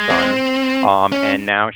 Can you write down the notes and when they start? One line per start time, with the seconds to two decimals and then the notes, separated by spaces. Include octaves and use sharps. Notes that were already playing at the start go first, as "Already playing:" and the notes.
Already playing: G#3
0.11 C4
1.12 C#4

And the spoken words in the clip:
sun, um, and now